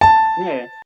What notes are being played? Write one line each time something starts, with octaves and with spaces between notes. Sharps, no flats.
A5